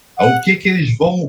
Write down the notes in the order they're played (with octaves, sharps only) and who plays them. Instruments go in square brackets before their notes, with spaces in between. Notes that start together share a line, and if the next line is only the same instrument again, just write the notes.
[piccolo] F#5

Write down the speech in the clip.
O que, que eles vão.